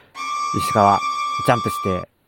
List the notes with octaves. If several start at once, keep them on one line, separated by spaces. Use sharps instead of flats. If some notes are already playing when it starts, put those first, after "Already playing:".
C#6 D6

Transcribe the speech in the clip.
石川。ジャンプして、